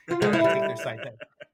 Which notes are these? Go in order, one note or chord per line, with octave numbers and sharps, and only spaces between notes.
F4
G#3
E4
G3